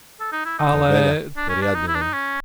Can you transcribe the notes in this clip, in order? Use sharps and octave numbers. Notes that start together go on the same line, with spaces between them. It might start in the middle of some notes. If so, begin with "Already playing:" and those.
A4
D#4
E4
D#4
D4
C#4
D4
D#4
E4
D4
D#4
C#4